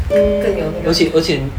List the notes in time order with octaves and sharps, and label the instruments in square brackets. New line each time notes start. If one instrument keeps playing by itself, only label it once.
[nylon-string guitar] G#3 D5